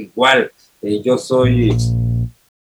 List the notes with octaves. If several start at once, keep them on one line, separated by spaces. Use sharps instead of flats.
A#1 A#2